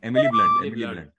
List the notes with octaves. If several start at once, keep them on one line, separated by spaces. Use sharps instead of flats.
D#5
E5
D6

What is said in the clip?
Emily Blunt. Emily, Emily Blunt.